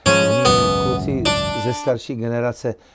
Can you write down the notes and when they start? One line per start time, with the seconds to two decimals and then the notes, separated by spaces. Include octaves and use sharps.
0.06 G#2 F3 G#3 C#4
0.45 G#1 C#2 F#2 B3
1.26 D4